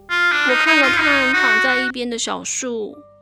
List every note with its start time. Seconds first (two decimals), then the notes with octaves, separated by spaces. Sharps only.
0.10 F4
0.32 D4
0.50 D#4
0.67 D#4
0.83 F4
1.00 D#4
1.34 F#4
1.67 F#4